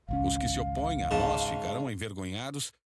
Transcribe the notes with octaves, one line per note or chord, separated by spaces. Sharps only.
G#1 C#2 C#4 F5
G#2 C#3 A5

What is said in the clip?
os que se opõem a nós ficarão envergonhados